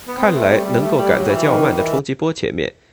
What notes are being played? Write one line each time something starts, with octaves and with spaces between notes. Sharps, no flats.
B3
C4
A3
G3
G3
A3
G3
F#3
E3
D#3
E3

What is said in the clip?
看来能够赶在较慢的冲击波前面，